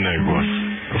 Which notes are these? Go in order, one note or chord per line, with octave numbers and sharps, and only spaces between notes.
G3
F3
G#3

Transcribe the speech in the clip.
negócio. Eu